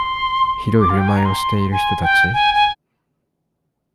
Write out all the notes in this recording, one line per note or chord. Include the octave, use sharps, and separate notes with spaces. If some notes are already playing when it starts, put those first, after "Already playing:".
Already playing: C6
D6
F5
G5
G#5
A#5
C6
G#5
G5
G#5
G#5